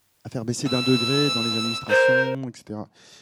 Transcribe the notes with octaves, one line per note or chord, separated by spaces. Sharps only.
E6
A#4 C5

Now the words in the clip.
à faire baisser d'un degré dans les administrations, etc.